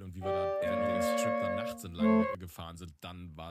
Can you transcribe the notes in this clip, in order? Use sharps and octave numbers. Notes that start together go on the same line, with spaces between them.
G4 D5
A#3 C#5
A3 C5 C#5